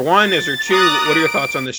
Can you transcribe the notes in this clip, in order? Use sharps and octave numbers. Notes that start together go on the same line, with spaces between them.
A6
A#5 D6 D#6 F#6 A6
D7